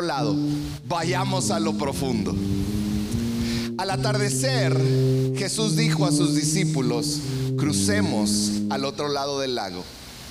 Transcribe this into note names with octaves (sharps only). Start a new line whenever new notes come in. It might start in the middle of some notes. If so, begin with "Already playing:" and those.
D3
C3
G#2
F2
G2
G#2
A#2
C3
C3
D#3
D3
D#3
D3
C3
G2
G#2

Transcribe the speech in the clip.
lado vayamos a lo profundo. Al atardecer, Jesús dijo a sus discípulos, crucemos al otro lado del lago.